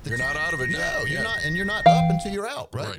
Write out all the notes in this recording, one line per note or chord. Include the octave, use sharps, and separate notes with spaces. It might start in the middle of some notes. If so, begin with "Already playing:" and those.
A#6
E3 F5 G5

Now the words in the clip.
You're not out of it yet. No, you're Yeah. not, and you're not up until you're out, right?